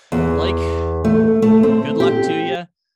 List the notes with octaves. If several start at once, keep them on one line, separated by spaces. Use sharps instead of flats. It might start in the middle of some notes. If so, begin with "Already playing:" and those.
E2
A3
A3
C4
G4